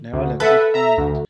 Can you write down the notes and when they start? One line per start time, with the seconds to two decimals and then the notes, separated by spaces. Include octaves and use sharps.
0.13 D2
0.40 A4 B4 E5 F#5
0.74 E5 A#5
0.98 D2